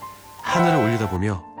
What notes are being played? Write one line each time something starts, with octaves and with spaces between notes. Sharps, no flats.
C5 E5 F#5 G5 B5